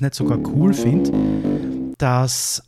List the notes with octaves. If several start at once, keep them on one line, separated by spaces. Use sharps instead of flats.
D2
D1
C#3
A#2
C#2
G#1
G1
C2